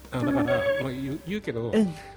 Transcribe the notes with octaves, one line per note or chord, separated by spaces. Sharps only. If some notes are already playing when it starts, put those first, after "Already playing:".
D4
C#4
D4
C#5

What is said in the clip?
あだから、まあ、言う言うけど、うん